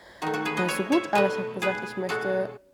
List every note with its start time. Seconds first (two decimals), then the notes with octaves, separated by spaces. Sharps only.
0.22 D#3 A3 D#4 F#4
0.34 F#4 A4
0.45 G#4 B4
0.57 B4 D#5
0.68 C#5 E5
0.92 C#5 E5
1.15 B2 A3 B4 D#5
1.62 G#4 B4
2.09 B2 G#3 F#4 A4